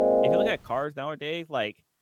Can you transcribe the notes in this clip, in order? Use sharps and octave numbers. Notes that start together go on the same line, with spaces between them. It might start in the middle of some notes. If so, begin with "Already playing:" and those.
Already playing: A#2 G#3 C4